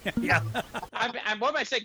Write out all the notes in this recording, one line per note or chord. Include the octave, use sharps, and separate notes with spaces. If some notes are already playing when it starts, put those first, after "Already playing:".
A#3
D4
A2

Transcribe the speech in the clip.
yeah, I'm, I'm, what am I saying?